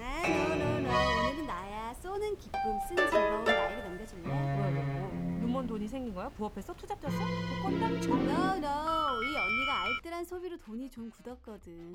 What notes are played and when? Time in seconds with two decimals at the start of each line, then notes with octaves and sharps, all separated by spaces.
0.24 F#2 D3 E3 E4
0.58 D#2 A#2
0.89 C#2 F#3 D#5 B5 C#6
2.54 G5
2.97 D4 A4 C#5 D5
3.12 E4 G#4 D#5
3.46 A4 D5 F5 G5
4.25 C#3
5.08 F2
7.05 A2 F3 B4 B5 C6
7.67 C#2 E4 A#4
8.08 F#1 B3 C4 D4 F#4
8.87 E6
9.08 F6
9.22 C#7
9.37 D7
9.49 D7
9.62 F#7
9.86 D7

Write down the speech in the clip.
아, no, no, no. 오늘은 나야. 쏘는 기쁨, 쓰는 즐거움 나에게 넘겨줄래? 왜, 왜? 뭐, 눈먼 돈이 생긴 거야? 부업했어? 투잡 졌어? 복권 당첨? No, no. 이 언니가 알뜰한 소비로 돈이 좀 굳었거든.